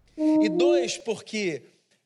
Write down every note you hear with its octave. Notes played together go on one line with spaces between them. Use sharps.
D#4
F4